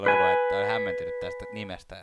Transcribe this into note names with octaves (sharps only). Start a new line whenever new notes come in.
B4 G#5